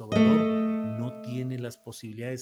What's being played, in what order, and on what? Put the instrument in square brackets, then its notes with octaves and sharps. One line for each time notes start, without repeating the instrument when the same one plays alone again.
[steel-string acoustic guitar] A3 D#5